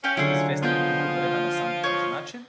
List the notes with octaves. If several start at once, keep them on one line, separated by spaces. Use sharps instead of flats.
C#4 G4 F5
D3 F#3 E4 F4 G#4
F3 B3 F4 G#4 D#5 G5
C#5 D#5